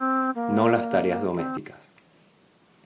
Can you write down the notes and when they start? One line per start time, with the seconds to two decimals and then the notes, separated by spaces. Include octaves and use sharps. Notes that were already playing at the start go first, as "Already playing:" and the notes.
Already playing: C4
0.35 A#3
1.35 C4